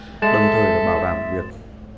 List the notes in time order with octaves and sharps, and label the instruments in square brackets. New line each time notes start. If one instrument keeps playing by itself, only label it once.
[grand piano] G#3 [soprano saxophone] A4 [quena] E5 [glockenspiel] A6 E7